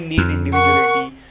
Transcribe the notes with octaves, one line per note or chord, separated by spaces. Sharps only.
F2
A#4 F#5 C#6